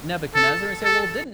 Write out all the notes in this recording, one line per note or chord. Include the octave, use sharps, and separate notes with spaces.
A4
A4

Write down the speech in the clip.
Nebuchadnezzar and say, well, didn't